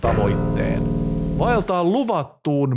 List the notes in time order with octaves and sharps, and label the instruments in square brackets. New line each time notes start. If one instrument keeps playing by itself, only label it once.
[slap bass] D#1 A#1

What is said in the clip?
tavoitteen. Vaeltaa luvattuun